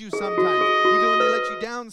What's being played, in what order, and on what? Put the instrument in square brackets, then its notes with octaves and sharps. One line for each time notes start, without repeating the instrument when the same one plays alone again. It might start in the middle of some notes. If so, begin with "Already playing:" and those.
[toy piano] G#4 [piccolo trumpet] D#5
[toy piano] F#4
G#4
F#4
B4